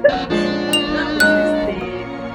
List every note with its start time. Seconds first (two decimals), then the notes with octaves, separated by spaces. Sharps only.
0.09 C4 C#4
0.30 F3 G#3 D4
0.73 F7
1.20 G#3 D#5 F#6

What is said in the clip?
pues este,